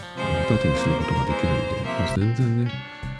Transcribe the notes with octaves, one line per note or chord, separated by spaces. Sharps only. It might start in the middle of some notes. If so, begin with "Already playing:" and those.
C3 F3 G#3 C5
E2 C3 F3 A#3
A#4
E2 E3 G#3 C5
C3 F3 A#3 E5